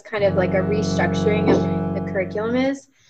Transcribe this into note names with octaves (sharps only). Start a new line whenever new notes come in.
F#1 E3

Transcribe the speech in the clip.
kind of like a restructuring of the curriculum is.